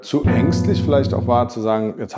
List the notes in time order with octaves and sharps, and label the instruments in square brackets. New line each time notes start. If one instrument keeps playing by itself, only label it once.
[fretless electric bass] F#2 A2 F3 B3